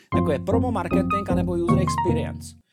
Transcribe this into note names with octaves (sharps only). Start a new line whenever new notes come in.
G#1 F#2 F3 C4 C6
G#1 F#2 F3 C4
G#1 F#2 F3 C4 D#6
D#6
G#1 F#2 F3 C4
F2 C3 D#3 A#3 C#6
C6
A#5
F2 C3 D#3 A#3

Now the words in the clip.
Jako je promo marketing anebo user experience.